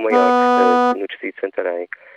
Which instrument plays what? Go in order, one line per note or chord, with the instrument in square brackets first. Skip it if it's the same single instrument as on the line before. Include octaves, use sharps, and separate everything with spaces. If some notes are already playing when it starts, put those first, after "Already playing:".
[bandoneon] B3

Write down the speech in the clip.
Maior, no distrito de Santarém,